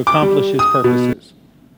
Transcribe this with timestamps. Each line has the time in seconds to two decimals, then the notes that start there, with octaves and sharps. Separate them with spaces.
0.07 D6
0.22 G3
0.59 D#6
0.84 B2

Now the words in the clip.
accomplish his purposes.